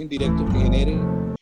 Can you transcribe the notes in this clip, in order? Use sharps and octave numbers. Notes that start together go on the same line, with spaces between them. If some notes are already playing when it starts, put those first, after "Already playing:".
D1 A2 E3 A3 C#4
G1 F3 B3
D#2 C3 F3 A3